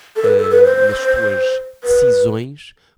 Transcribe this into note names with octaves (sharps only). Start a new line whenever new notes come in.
A4
B4
A4
B4
C5
B4